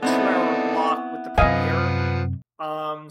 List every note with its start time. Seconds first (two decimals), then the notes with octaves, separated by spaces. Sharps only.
0.03 B3 C4 D#4 E4 A4 D5
1.38 F#2 C3 F3 B4 D#5 F5 F#5 G#5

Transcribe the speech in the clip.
two hour block with the premiere um